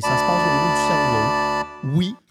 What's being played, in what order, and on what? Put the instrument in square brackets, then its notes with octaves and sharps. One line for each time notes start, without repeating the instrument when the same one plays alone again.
[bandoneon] D2 D5 A5 B5